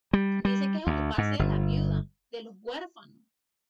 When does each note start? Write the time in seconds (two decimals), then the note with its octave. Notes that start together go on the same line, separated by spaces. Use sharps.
0.13 G3
0.45 G3
0.87 D2
1.18 G#2
1.39 G1